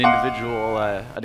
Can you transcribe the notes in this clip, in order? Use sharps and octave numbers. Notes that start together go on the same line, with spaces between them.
D#5 F5 F#5 C6 D6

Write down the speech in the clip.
individual, uh, an